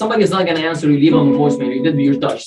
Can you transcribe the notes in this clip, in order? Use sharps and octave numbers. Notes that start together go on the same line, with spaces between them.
A#3 C#4 B4